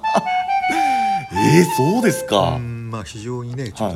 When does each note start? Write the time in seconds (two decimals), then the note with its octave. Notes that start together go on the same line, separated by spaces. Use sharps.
0.03 A5
0.25 F#5
0.48 G5
0.61 F#5
0.74 G5
1.36 A5
1.68 A#5
1.72 A5
2.01 C5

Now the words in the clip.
えー、そうですか、うんまあ非常にねちょっはい。